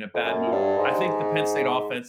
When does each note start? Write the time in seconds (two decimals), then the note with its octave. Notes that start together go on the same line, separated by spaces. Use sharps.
0.14 F2
0.24 F#2
0.52 G2
0.79 G#2